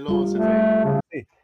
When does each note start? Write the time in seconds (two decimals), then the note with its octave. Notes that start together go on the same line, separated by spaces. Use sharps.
0.08 G3 F4
0.34 A3
0.85 C#3